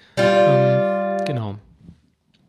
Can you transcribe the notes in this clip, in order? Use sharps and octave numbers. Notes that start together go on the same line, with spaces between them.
G3 F4